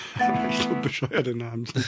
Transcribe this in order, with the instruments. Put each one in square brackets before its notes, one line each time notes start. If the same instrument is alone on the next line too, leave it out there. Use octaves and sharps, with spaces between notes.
[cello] E3 A3 [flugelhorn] B3 [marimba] F#5 A6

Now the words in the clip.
haben echt so bescheuerte Namen.